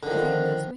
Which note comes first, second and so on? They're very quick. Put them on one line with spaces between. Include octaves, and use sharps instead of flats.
D3 D#3 F3